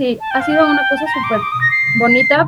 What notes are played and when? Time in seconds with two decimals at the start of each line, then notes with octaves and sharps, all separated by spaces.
0.20 A5
0.31 G5
0.40 F5
0.51 G5
0.96 A5
1.05 A#5
1.14 C6
1.24 D6
1.34 D#6
1.43 D6
1.52 D#6
1.61 A#6
1.71 C7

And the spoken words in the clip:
y ha sido una cosa súper bonita